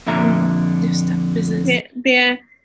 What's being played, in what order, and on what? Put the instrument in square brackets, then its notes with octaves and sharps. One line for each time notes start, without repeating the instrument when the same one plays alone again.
[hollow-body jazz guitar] F2 A#2 D3 E5 A#5